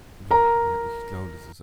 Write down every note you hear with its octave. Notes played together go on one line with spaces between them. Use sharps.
A#4 A#5